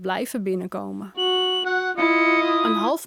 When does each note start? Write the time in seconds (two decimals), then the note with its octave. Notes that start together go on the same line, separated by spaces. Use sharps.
1.18 F#4 F#7
1.66 F#4 F#5 F#6
1.97 E4 F4 D#5 C#7
2.43 D#6